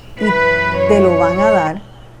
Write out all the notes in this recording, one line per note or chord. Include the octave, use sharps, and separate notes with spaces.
F#2 E3 B4
C#5